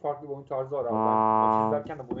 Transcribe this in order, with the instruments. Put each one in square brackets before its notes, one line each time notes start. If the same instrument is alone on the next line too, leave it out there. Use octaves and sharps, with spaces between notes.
[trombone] A2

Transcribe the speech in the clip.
farklı bir oyun tarzı var abi. Ben maç izlerken de bunu